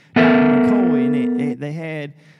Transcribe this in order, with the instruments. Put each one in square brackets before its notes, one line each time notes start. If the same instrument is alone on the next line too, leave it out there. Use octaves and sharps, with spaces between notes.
[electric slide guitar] B3 A4 A#4 E5